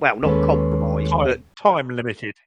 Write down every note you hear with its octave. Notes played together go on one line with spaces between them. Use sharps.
D#2 G#3 C#4 A4 B4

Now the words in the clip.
Well, not compromised, but Time, time limited.